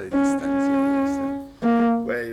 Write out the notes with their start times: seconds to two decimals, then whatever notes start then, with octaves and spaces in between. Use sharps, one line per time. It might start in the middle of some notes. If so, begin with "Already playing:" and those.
0.12 C#4
0.42 C#4
1.63 A#3